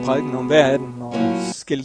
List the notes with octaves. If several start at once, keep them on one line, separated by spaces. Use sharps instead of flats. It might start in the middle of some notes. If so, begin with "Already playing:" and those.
Already playing: B2 G#3 B3
A2 F#3 A#3 C#4 F4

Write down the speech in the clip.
prædiken om hver af dem, og skille